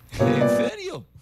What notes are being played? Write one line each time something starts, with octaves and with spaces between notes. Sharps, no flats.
A#2 G3 B3 C#5
D5